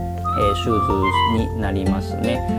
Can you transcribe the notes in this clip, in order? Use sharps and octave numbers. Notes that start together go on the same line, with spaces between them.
D#6
E6
D#6
D6
C6
B5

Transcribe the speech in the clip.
えー、シューズになりますね。